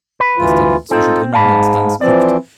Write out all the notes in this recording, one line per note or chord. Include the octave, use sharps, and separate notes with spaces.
B4
D2 E3 F4
C4 D#4 F4 A4
G#2 F5 A5 B5
E3 F3 C4 D5